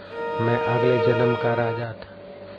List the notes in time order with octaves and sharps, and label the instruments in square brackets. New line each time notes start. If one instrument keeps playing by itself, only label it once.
[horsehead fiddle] A#4 D#5